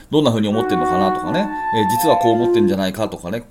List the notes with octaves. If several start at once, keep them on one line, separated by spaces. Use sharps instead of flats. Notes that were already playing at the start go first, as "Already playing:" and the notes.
D#4 F#4
A5
F5
F4